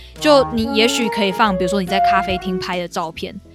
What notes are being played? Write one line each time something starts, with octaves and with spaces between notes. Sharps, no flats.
D#3
C#4
A#4
C#5
F5
F#4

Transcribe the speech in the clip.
就你也许可以放，比如说你在咖啡厅拍的照片，